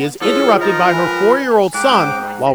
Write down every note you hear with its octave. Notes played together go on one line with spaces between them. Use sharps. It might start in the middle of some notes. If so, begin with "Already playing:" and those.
F3 E4 G#4 A4 C#5
D#4 A#4 F6 A6
B4 G#5
G#2 G5 D6 F#6